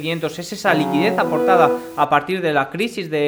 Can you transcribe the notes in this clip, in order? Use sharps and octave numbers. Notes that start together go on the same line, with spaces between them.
C#3 F#3
B3 E4 B4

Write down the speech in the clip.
500 es esa liquidez aportada a partir de la crisis